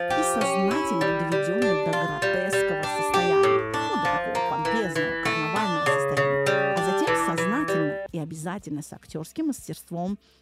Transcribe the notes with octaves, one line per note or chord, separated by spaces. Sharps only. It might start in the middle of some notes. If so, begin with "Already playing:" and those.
Already playing: F3
G4
C#4
E4
G3
G3
D4
F4
G3
G3
D4
G4
A2
D4
F3
A#3
E3
E3
A3
D4
C#3
C#3
G3
D4
E3
E3
G3